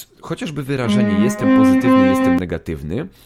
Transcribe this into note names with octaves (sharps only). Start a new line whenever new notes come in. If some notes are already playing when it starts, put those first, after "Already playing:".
G#3
C4
C4